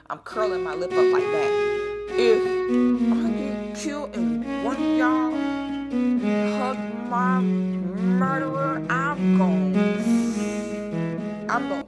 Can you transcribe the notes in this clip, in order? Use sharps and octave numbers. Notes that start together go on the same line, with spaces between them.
F#4
F#4
G#4
F#4
B3
A#3
G#3
A#3
C#4
D#4
C#4
B3
G#3
F#3
F#3
D#3
D#3
E3
F#3
G#3
A#3
G#3
E3
G#3
C#4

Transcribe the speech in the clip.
I'm curling my lip up like that. If I get killed and one of y'all hug my murderer, I'm going I'm to